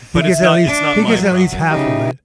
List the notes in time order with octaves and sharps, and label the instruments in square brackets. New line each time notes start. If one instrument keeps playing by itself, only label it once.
[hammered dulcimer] E5
[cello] D4
F#3
[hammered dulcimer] F#5
[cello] C#3 D#4 [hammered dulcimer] E4 G4 E5